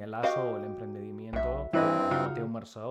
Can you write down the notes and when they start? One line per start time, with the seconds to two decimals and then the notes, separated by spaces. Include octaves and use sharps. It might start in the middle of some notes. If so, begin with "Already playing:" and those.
0.23 F#4 G4 D#5 F5
1.33 B1 F#4 E5
1.73 G2 E3 F3 C4 C#4 E4 B4 D#5
2.11 C#3 D#4 F4 F#4